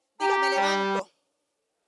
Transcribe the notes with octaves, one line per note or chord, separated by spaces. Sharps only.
G4 A#5
G3 G5